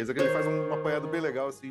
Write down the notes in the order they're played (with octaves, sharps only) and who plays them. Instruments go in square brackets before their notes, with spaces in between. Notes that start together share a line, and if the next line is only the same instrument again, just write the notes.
[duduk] D#3 [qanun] C5 C#5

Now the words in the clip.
Ele faz um apanhado bem legal, assim,